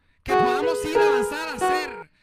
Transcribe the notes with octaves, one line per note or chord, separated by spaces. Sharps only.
F#4 G#4
B4
G#4 A#4
F#4